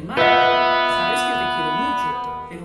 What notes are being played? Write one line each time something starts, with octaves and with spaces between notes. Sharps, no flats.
B3 F4 B4 D#5 E5 F#5